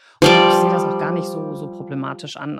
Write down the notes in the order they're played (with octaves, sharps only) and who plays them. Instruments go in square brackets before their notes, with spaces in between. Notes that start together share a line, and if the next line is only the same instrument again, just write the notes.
[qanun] F3 G3 D5